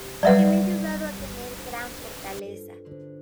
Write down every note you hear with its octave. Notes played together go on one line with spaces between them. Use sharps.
F#3 G3 B4 D5 E5 F#5